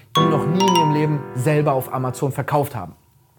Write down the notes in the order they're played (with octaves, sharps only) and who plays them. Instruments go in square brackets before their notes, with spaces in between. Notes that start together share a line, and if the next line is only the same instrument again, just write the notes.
[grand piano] A#2 G3 B3 [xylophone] C#6
[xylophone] A#5
B5
A#5